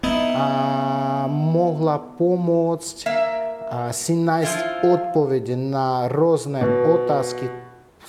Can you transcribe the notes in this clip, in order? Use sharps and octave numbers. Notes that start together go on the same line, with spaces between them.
B3 D#4 E4 D#5
A#3 E5
F3 E4 F4
B2